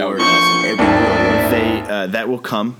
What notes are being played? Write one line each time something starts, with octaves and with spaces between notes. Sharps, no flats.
B2 D3 F3 C#6 G6 C#7
G#1 D#2 A#2 C#3 A3 D4 D5 E5